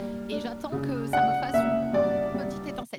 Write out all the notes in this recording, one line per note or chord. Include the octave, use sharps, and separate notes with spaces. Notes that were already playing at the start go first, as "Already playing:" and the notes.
Already playing: G3 A#3
D4
C#3
D4 F#5
A#3 E5
G3 D5
G3